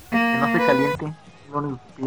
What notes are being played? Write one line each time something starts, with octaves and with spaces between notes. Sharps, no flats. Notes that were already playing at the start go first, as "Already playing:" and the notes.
A#3
B4